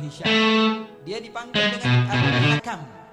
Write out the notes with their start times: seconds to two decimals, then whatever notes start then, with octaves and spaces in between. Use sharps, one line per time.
0.26 A3
1.55 G#3
1.85 B2
2.13 B2
2.23 C#3
2.32 B2
2.43 D3